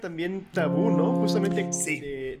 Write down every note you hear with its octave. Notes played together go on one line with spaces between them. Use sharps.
C#3 F3